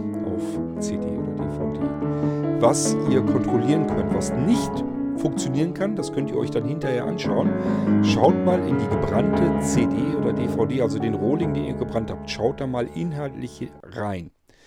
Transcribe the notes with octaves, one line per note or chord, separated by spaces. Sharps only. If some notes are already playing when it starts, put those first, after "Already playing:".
Already playing: G#2 A3
E4
E3
E2
G#3
B3
D3
D2
A3
D4
D3
D3
E4
D3
A3
G#2
D4
F#4
G#3
D2
F#3
A3
C#3
B2
C#4
E4
F#3
D3
E4
G#4
A3
D3
D4
G#4
A3
G#1
F#3
G#1
G#2
F#2
F#3
F#2
C#3
D2
G#3
D2
C#3
F#1
D3
G#3
F#2
D3
C#4
F#4
G#3
D2
G#3